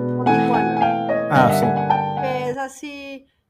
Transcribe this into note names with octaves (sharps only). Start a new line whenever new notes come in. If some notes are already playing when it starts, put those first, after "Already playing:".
Already playing: B2 G#3 B3 D4
E3 A3 C4 F#5 G#5
F#5 G#5
G#5
F5 G5
C#5 D#5
G2 D3 G3 A#3 D#5 F5
E5 F#5
F#5 G#5
F#5 G#5
G5 A5
F#5 G#5